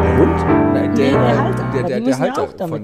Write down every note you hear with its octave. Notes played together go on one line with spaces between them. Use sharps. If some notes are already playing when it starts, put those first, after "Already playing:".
Already playing: E1 E2 B2 G3
G2 D3 A3 E4 G4
B1 B2 A3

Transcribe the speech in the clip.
Der und, Hund? Na, der, Nee, der äh, Halter, Der, aber der, der ja Halter auch damit von